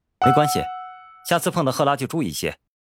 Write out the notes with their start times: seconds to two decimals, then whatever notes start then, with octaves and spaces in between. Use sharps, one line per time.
0.22 F#5 E6